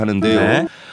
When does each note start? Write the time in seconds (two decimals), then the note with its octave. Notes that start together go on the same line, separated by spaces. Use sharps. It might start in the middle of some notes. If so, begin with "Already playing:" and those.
0.21 E4
0.37 F4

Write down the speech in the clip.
하는데요. 네.